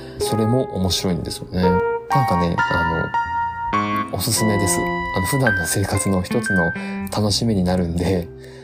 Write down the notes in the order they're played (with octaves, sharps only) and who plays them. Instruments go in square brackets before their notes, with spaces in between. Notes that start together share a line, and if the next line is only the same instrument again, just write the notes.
[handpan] G#4
A#4
[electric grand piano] G5 A#5 C#6
A#5 B5 F6 A6
A#5
G#2 C#6
[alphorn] F3 [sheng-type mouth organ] B5
[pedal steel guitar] G6
C5
A3
G6
G3